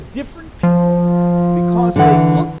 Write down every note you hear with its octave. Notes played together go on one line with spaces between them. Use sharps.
F3
D3 E3 F#5